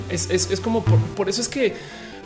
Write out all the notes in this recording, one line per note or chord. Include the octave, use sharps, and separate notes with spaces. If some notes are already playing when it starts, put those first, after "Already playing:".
Already playing: F#2
A2